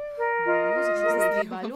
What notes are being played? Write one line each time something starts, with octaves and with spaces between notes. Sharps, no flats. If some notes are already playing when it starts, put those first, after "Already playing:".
Already playing: D5
A#4
F4 D#5
F4
A#4